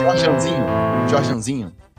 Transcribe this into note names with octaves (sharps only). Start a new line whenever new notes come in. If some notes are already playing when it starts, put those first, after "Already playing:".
Already playing: C3 C5
E3
E3
A2
B2
B2